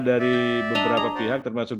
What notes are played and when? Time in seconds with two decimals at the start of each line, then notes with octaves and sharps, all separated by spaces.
0.19 D5 E5
0.33 G5
0.75 D4 D#5 A#5
0.97 G#4 D#5 A#5
1.15 F#4 C5 D5